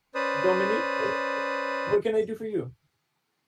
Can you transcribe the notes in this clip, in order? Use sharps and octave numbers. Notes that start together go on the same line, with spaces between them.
C#4 B4 C5 D5 D#6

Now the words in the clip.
Dominique. What can I do for you?"